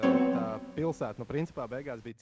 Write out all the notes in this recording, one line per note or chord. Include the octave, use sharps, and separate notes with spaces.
F#3 B3 C4 C#5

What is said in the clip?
tā pilsēta, nu, principā beigās bija